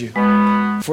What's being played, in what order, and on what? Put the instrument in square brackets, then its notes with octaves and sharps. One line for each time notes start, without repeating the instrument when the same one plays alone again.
[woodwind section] B2 B3 [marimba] G#3